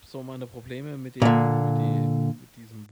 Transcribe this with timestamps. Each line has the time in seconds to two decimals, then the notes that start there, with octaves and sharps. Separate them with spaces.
1.22 A#2 D3